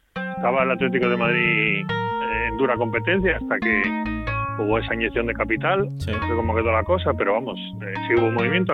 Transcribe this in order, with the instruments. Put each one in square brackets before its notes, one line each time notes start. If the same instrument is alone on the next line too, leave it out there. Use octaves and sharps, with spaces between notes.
[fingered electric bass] F#3 [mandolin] C4
[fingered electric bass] F#3
F#3
F#3
[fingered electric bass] F#3 [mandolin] A4
[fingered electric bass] D#3
D#3
F#3
[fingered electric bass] A2 [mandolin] A#4
[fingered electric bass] A3
A1
A3
A2
A2
A1
C4
[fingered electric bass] A3 [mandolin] F4
[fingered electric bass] A3 [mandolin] D#4
[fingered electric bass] A1 [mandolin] D#4
[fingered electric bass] A2 [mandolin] C#4
[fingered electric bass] A2
A1
A1
A1
A3
C#3
C#3
F2
[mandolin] C#4
[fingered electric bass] F2 [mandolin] D#4
[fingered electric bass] F2
F2
F2
A#3
C#4
F#3
A2
[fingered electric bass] C#4 [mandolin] D#4
[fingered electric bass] A2 [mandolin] C4
[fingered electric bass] F#3 [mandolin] A#3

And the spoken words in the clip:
Estaba el Atlético de Madrid en dura competencia hasta que hubo esa inyección de capital. Sí. No sé cómo quedó la cosa, pero vamos, eh, sí hubo movimiento.